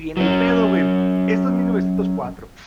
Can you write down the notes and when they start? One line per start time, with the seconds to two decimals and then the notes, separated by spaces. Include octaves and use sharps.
0.17 F#3 C#4